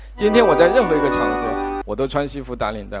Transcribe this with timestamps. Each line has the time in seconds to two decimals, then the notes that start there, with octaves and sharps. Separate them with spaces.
0.17 B3 D#4 G4 B5
0.33 D6
0.79 B3 D4 F#4 C#6
1.11 D#6
1.41 D4 G4 D6
1.57 D#6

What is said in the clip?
今天我在任何一个场合，我都穿西服打领带。